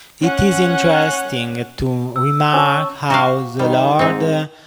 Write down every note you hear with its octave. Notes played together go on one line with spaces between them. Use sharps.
C#4 F#5
E6
C#4 A5
F#4 G4 F5
D#3 G3
G#2 C4 D#4